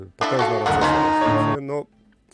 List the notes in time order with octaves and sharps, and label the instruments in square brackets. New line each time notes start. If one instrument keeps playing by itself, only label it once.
[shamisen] D4 E4 A4
F#4 A4 F5
[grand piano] F#1 D2 F#5 [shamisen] D3 D4 A#4
[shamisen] C#4 F4 C5 [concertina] D#4 [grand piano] C6
[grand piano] A2 D3 C#5